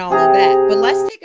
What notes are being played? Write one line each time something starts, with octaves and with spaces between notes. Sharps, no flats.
C3 G#4 A#5